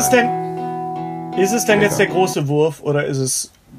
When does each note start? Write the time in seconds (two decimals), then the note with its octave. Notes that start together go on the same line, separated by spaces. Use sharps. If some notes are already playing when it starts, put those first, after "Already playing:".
Already playing: B2 F#3 B3
0.20 E3
0.57 B3
0.96 E3
1.33 B3
1.69 D#3 C#4 E4
2.07 F#3 B3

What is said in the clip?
Es denn, ist es denn Später. jetzt der große Wurf oder ist es,